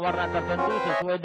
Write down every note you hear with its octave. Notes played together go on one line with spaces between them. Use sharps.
F2 A#4
C4 C#4 F4 F#4
B4 C5 G5
C#5 D#5 E5 G#5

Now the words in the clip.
warna tertentu sesuai